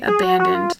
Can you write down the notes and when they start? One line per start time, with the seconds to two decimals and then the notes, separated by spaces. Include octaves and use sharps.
0.08 G#4
0.23 F#4
0.39 F#4
0.55 F4